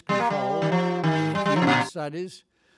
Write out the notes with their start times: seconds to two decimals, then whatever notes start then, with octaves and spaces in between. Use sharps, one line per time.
0.09 G3
0.20 A#3
0.30 G3
0.62 D#3
0.72 F3
1.04 D#3
1.35 G3
1.46 G3
1.56 F3
1.62 C3
1.67 A#2